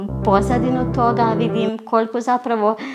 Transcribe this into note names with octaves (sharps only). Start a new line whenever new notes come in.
C2
G3
C2
E3
E3
C2
G3
C3
E3
G3
G3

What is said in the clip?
pozadinu toga, vidim koliko zapravo